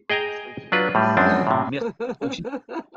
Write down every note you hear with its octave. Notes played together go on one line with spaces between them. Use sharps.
G#4 D#5 G5 G#5 A#5
F#3 D4 F4 B4
A2 G3
F#2 F3 C4 D4
A2 C3